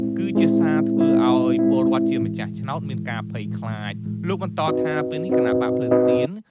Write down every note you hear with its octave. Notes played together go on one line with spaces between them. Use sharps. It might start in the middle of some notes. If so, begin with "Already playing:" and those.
Already playing: G#3 C4 E4
G#3 C4 E4
G#3 C4 E4
G#3 C4 E4
A2 E3 G#3
A2 E3 G#3
A2 E3 G#3
A2 E3 G#3
C4 D#4 F#4 B4 D#5
C4 D#4 F#4 B4 D#5
C4 D#4 F#4 B4 D#5